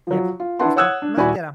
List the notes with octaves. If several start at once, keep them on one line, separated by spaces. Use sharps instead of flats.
F3 F#3
F4
D4 E4 B4 F#5 A5 C6
C#5 F#5 D#6 E6 F#6 G#6
D4
D#1 E4 F#4 D5 G#5 B5